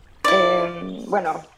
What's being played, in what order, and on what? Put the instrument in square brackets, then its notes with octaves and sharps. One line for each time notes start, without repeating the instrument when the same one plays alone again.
[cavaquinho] E4 D5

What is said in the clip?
Eh, bueno,